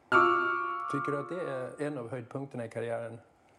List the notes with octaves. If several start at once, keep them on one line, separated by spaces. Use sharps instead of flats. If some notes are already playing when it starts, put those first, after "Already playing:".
F4 C#6 D6 E6 F6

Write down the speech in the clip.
Tycker du att det är en av höjdpunkterna i karriären?